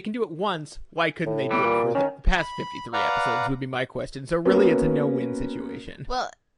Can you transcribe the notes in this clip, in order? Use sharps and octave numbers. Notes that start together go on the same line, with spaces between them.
A2
E3 G3
A#2
D#3 C#4
B5
B4 D5 F5 F#5 A#5
A#3 B3 C#4 F#4 A#4 B4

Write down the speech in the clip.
can do it once, why couldn't they do it for the, the past 53 episodes would be my question. So really it's a no-win situation. Well,